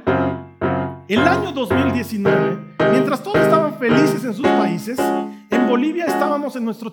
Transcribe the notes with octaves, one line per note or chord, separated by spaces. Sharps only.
F#2 C#3 F#3 C4 F4
F#2 C#3 F#3 C4 F4
F#2 C#3 F#3 C4 F4
F#2 C#3 F#3 C4 F4
C3 D#3 G#3 D#4
C3 D#3 G#3 D#4
C3 D#3 G#3 D#4
C3 D#3 G#3 D#4
F3 G#3 C#4 F#4
F3 G#3 C#4 F#4
F3 G#3 C#4 F#4
F3 G#3 C#4 F#4